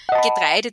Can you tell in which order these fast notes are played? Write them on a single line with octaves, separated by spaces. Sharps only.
F#5 D#5 A5 B5